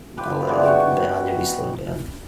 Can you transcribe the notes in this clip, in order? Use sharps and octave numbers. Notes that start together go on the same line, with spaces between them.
F4 G4 B4
B2 D3 E3 G#3
F#4 G5 C#6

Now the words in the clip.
ale behanie, vyslovene behanie.